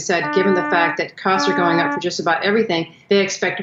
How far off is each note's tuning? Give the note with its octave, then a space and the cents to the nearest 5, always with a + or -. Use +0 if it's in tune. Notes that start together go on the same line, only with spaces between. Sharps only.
D4 +25
D4 -35